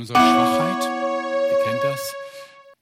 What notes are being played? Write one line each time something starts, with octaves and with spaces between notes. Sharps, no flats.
B3 E4 C#5 F#5 D6